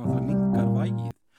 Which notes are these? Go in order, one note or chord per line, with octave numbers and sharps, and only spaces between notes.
C2
G3
A#2